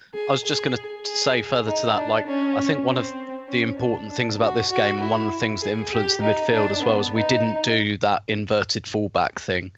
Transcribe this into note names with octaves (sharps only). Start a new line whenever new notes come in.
G#4
G#4
G#4
D#4
D4
C#4
C4
C#4
D4
D4
F#4
F#4
E4
G#4
G4
D#4
D4
B3
D#4